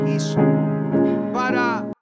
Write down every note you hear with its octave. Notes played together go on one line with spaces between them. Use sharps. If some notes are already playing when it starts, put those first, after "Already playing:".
Already playing: C3 D#3 G#3 C#4 G#4
C3 D#3 G#3 C#4 G#4
A#2 G#3 C#4
A#2 G#3 C#4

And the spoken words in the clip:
hizo para